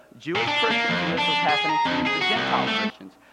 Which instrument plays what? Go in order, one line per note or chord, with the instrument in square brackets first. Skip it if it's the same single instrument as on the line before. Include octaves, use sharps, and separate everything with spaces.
[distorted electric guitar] A#2
D4
A#3
F2
D4
G#4
A#5
F2
G#4
F#4
C2
A3